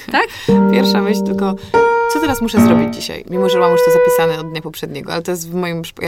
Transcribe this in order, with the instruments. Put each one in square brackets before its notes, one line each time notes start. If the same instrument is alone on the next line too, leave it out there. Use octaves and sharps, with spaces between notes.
[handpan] G3 A#4
[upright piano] A#4
A#1
[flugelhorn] B4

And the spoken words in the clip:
Tak? Pierwsza myśl tylko, co teraz muszę zrobić dzisiaj? Mimo, że mam już to zapisane od dnia poprzedniego, ale to jest w moim, ja